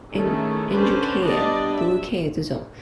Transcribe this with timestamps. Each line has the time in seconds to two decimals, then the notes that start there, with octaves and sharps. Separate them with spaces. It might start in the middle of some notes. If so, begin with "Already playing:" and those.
0.14 D#3 G#3 A3 C#4 E4
0.73 D3 C#4 B4 C5 D5
1.23 G3 B3 D4 D5 D#5
1.77 E5